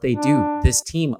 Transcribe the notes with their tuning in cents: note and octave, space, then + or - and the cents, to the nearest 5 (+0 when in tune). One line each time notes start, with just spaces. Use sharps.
D4 +10